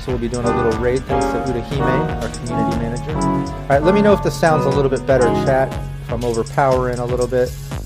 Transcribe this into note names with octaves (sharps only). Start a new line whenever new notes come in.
B2 G3 B3 D4
G3 A#3 C#4 F4 G#4
D3 F3 A#3 D#4 F#4
E3 A3 C#4
F#2 C#3 F#3 B3 E4
C#3 F3 A3 D4
B2 F#3 B3
G#2 E3 G#3 C#4 F#4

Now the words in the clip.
So we'll be doing a little raid thanks to Udahime, our community manager. All right, let me know if this sounds a little bit better, chat. If I'm overpowering a little bit,